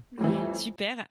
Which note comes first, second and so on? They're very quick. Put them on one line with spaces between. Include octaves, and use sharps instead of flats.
A2 F2 E3 G3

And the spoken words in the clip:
Mmh. Super.